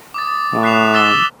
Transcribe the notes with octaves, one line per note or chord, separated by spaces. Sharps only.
D6 D#6 A6
F#6 B6 C7 E7 F7
D6 E6 A6 B6 E7 G7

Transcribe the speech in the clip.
어,